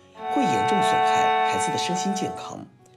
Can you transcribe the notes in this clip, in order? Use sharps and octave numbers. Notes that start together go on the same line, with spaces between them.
A3 F#5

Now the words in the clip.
会严重损害孩子的身心健康，